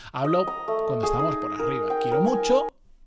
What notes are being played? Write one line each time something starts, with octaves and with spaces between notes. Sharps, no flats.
D#5
A#5
A3
G#4
D#4
A#4
G5
A#4
G#5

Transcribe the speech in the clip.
Hablo cuando estamos por arriba. Quiero mucho,